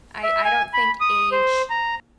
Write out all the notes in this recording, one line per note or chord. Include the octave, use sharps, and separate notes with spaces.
E5
G#5
B5
D#6
C5
A#5